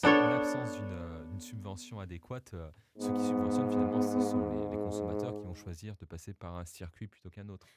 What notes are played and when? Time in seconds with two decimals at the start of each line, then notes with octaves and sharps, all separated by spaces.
0.03 B3 D4 A4 C#5
2.98 G#2 B3